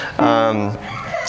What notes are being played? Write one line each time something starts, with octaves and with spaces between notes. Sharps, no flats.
D4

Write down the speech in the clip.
um,